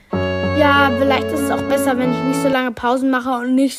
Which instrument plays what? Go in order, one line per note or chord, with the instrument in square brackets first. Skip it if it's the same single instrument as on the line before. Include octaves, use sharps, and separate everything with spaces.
[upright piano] F#2 [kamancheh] C#5
[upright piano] F#2
A3
[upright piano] A3 [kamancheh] C#5
[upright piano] C#4
C#4
[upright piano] E3 [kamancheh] A4
[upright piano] C#4